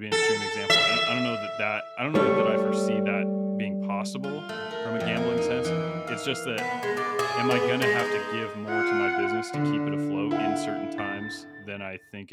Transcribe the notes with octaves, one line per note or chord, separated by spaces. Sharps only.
A4
E5
G3 A3 C#5
F4
A3
A#4
F2
A#3
D#4
E3
F5
B3
G#3
D5
G#4
B3
G#3
D#4
F4 F#5
D3
E4 F5 F#5
A6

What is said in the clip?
be an extreme example. I don't I don't know that that I don't know that I foresee that being possible from a yeah. gambling sense. It's just that am I going to have to give more to my business to keep it afloat in certain times than I think